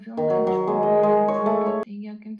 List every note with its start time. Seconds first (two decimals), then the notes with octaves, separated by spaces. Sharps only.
0.17 D#3
0.30 F#3
0.47 F#3
0.67 G#3
0.83 D#5
1.03 G#3
1.28 C#5
1.46 A3
1.66 C#5